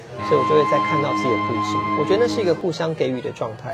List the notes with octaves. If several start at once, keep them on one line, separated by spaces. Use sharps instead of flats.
G#2 C6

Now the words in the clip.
所以我就会再看到自己的不足。我觉得那是一个互相给予的状态。